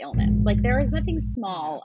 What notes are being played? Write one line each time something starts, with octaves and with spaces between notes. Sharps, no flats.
A#1 G#2